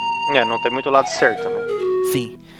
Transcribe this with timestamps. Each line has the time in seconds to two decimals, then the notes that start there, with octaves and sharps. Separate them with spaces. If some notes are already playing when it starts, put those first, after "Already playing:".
Already playing: A#5
0.94 G#5
1.02 F#5
1.10 E5
1.17 F#5
1.37 A#4
1.68 G#4
1.79 F#4